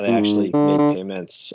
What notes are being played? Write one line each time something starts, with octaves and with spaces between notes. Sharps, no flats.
A#2
G#2
D3
D3